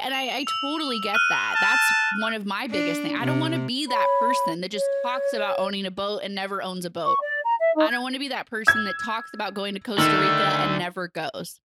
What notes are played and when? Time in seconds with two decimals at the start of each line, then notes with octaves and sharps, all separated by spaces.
0.14 F7
0.47 E6
1.14 F6 F#6 D#7
1.55 A5
2.71 D4
3.20 C3
3.88 C#5 B5
4.74 C#5
7.03 C#6
7.20 D5
7.44 A#5
7.59 E5
7.75 D#4
7.88 G#6
8.67 E6 G#6
9.98 D3 D#3 A3 E6